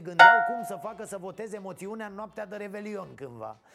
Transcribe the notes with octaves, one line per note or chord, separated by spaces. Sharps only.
F5 F#5 A#5